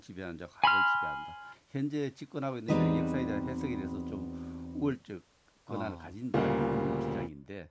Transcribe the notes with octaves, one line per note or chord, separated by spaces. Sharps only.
G#5 B5 C6 F6
E2 G3 C4 D#4 F#4 B4
D2 A#2 C#3 G3 A#3